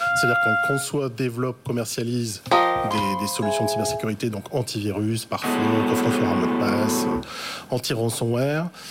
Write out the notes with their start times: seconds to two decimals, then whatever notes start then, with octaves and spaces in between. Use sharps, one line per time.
0.01 F5
2.51 F3 G4 A#4 D#5
2.91 B5 C6
3.42 G#4 E5 G#5
5.44 A2 F#3 G#3 A3 B3 D#5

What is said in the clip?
C'est-à-dire qu'on conçoit, développe, commercialise des, solutions de cybersécurité, donc antivirus, pare-feu, coffre-fort à mot de passe, euh, anti-ransomware.